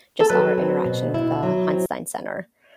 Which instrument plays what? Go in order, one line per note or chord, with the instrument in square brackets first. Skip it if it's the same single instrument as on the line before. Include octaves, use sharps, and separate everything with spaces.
[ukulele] A4
[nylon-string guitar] F#3 [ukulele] B4
[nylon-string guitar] C4
B2
E4
F#3
C4